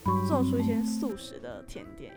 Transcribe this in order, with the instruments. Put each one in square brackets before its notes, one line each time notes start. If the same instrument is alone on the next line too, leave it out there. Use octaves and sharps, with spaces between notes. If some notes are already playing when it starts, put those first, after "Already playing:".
[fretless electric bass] G2 F#3 [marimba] B5 C#6
[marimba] C4
A3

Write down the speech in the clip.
做出一些素食的甜点。